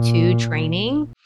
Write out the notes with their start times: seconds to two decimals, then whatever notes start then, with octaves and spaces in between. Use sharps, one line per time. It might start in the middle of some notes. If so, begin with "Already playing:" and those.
Already playing: A#2